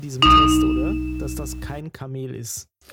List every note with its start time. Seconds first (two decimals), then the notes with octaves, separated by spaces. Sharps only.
0.22 B1 D#4 E7